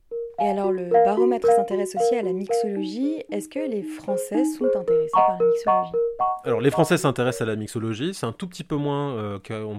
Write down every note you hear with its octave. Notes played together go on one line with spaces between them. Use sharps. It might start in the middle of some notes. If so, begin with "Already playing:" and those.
A#4
F5 G#5
F#4
A#4 F5
F#4
A#4 F5
F#4
A#4 F5
F#4
A#4 F5
D#4
G#4 C5
D#4
G#4 C5
D#4
G#4 C5
D#4
G#4 C5
A#4
D#5 F#5 A#5 C#6
A#4
D#5 F#5 A#5 C#6
A#4
D#5 F#5 A#5 C#6
A#4
D#5 F#5 A#5 C#6
F#4
A#4 C#5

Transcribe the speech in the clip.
Et alors le baromètre s'intéresse aussi à la mixologie. Est-ce que les Français sont intéressés par la mixologie? Alors les Français s'intéressent à la mixologie, c'est un tout petit peu moins, euh, on